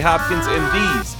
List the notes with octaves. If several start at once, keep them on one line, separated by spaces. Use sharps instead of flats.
C#4
D4
E4
G4
F#4
G4
F#4
G4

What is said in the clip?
Hopkins and these